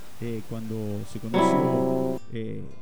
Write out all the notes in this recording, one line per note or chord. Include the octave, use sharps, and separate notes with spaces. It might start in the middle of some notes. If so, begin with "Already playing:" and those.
C3 F#3 G3 E4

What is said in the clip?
eh, cuando se conoció eh,